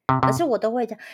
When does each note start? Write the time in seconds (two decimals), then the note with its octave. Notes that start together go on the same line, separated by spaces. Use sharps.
0.09 C3
0.23 C3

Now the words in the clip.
可是我都会讲